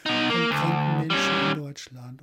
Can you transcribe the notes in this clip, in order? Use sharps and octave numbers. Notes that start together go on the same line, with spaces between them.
B2 D#4
A#3
D2
G3 C#4